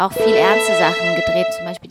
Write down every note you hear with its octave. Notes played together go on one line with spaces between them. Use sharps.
A4 B4 E5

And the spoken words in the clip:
auch viel ernste Sachen gedreht, zum Beispiel